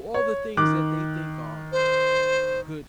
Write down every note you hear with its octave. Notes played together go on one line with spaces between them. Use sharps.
C#5
D#3 D6 F#6
C5